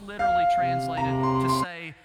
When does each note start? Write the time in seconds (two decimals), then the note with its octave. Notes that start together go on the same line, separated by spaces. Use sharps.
0.19 F5
0.57 C3
0.96 C3 A#5
1.23 C6
1.49 C6